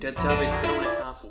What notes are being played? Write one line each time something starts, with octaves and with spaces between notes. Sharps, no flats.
A#1 F2 E3 F#3 E4 A#6
D3 D4 A4
F#4 G#4 A#4
E4 F4
D5 G#5